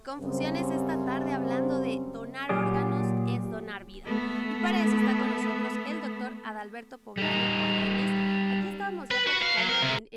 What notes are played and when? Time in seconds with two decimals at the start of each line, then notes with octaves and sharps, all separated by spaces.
0.21 F#2 C#3 G3 C4
2.49 A#2 F#3 G4 G#4 D5
4.06 A3 B3
7.18 G3 D#4
9.11 B4
9.27 F#4
9.42 F5
9.57 F#3
9.69 A#4
9.82 C3